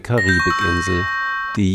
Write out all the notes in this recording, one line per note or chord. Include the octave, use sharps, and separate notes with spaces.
A#6
G6
C#6
E6
G6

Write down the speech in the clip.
Karibikinsel. Die